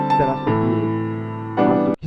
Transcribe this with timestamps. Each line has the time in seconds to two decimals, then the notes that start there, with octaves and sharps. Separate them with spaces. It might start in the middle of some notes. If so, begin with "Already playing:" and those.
Already playing: D3 G3 C4 A5
0.10 A5
0.47 A2 E3 A3
1.57 E3 G3 B3 D4 F#5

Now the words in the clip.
será sobre ele, mas o que